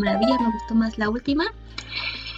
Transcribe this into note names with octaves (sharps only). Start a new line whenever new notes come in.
E5
G5
E5
B5
A#5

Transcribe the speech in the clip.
maravilla, me gustó más la última.